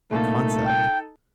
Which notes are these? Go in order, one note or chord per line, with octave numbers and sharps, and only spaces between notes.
C2 A#2 A3 A#3 D#4 A4
G5